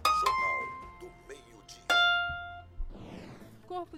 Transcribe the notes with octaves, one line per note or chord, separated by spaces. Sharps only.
D#6
C6
F5